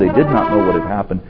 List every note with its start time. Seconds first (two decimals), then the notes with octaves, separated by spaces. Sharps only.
0.06 D#4
0.13 C#4
0.19 D5
0.26 G4
0.33 E4